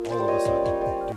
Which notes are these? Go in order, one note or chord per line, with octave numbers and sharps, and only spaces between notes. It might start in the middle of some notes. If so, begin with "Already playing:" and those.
Already playing: A#3 F4
C5 D5
G3
C#5 D#5
C#4 C5 D5
C#5 D#5
G3
C5 D5